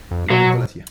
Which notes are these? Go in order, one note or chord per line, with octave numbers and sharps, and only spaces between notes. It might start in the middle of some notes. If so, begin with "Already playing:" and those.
F2
B2 F#3